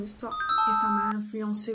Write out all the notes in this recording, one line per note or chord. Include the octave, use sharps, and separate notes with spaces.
D#6
G6
E6
A5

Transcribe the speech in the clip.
histoire et ça m'a influencé